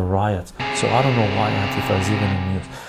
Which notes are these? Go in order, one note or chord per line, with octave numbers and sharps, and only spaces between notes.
C3 G#4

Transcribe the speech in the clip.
riots. So I don't know why Antifa is even in the news.